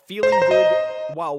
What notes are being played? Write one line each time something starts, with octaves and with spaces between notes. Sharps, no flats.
C5
A#5
C5
D#5